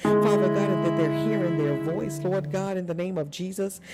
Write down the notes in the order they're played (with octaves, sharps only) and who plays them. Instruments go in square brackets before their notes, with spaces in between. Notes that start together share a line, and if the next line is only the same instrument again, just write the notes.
[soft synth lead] D3 [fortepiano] G#3 [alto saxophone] E4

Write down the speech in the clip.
Father God, and that they're hearing their voice, Lord God, in the name of Jesus.